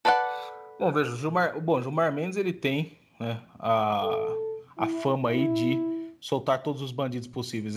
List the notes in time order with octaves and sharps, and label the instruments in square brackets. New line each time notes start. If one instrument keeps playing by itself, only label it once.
[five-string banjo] A4 B4 D5 F5 F#5
[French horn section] A4
E4
E4